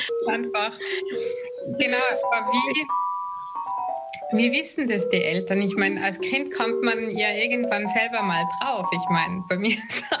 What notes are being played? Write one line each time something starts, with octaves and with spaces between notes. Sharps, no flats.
A#4
G4
G4
F#4
G4
A#4
B4
C#5
C#5
C#5
B4
B4 D5
C#5 E5
G5 B5
B5
A#5 C#6
B5 D6
A#5 C#6
G5 B5
F#5 A#5
E5 G5
D5 F#5
B4 D5
C#5
A#4
B4
A#4
G4
D4
E4
F#4
G4
A#4
G4
A#4
F#5
E5
D5
C#5
B4
C#5 E5
F#5 A#5
G5 B5
G5 B5
A#5 C#6
F#5 A#5
G5 B5
A#5 C#6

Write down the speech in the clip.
einfach. Genau, aber wie wie wissen das die Eltern? Ich meine, als Kind kommt man ja irgendwann selber mal drauf. Ich meine, bei mir ist